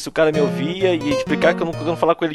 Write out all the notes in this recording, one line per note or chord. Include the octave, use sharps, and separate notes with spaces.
C#3 F3 G#3 D#5
A#2 C#5
B4
C5
F#3 A#3
C#5
A#2 D#5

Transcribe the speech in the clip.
se o cara me ouvia e explicar que eu não, eu não falar com ele